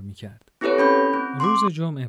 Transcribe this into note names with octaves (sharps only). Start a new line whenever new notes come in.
C4 E4 G4 A4 B4 C#5
C#4 B5 G6
C4
C6 D6